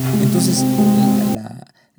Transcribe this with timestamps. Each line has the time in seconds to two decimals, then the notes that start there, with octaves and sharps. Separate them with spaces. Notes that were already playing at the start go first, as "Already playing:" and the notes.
Already playing: C3
0.13 G#3
0.35 C4
0.57 C4
0.78 G#3
1.00 C4